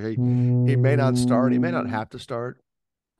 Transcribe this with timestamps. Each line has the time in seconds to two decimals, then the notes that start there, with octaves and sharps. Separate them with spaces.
0.16 B2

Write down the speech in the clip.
He he may not start. He may not have to start